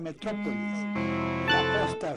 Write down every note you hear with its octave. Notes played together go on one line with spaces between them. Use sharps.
G#3
F2 C3 F#3 C4 E4
A4 A5 F#6 A6